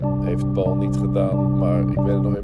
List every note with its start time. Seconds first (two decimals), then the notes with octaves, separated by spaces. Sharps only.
0.01 C3 G3 D4
0.66 C3 G3 D4
1.31 C3 G3 D4
1.96 C3 G3 D4